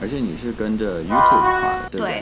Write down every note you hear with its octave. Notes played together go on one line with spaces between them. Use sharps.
F4 G4 B4 D#5 G5 C6
F#4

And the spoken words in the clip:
而且你是跟着 YouTube 画的，对不对？